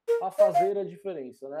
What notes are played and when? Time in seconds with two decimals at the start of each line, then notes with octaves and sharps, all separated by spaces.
0.08 A#4
0.39 D#5
0.54 F5